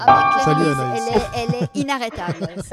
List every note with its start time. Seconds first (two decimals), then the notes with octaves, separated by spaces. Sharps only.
0.08 G5 C#6 D6